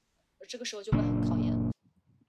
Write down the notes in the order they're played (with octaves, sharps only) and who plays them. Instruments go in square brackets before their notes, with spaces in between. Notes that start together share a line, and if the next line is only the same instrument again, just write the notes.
[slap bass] F#1 A#2 A#3 D4